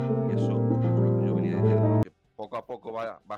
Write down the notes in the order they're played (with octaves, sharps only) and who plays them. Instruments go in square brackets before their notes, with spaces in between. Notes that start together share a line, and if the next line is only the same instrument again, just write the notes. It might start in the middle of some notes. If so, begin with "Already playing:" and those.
Already playing: [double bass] C3 [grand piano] A#3
[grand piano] A3
[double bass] A#2 [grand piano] G3
[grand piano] D4
C4
A#3
C4
F3
G3
G3
F3
F3
[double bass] A2 [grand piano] G3
[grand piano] A3
A3
D#4